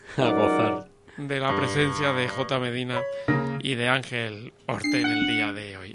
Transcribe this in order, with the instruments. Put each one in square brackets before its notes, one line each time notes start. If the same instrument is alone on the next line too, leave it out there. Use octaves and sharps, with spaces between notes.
[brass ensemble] C#2 F#2 D#4 A#4 D5 F#5
[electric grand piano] G2
C#5 B5
[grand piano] C#3 [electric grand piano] A#3 A#4 A#6
[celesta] D4 [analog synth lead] C7
[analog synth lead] F#5